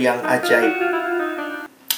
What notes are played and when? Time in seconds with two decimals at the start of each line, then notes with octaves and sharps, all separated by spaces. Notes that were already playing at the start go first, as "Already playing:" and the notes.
0.23 D#4
0.43 F4
0.62 F#4
0.81 F4
0.93 E4
1.00 F4
1.19 D#4
1.38 D4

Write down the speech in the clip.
yang ajaib.